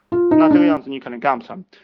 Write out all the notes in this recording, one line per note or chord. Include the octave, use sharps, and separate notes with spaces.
F4
D#4
D4